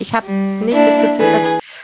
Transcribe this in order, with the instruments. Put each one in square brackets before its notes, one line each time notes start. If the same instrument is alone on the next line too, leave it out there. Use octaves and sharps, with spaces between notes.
[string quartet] G3
A#3 D4 E4
E3 G#4 B4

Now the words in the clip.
Ich habe nicht das Gefühl, dass,